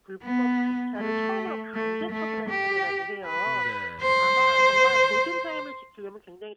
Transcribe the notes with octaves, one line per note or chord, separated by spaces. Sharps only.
B3
A3
A3
A3
G4
B4
C5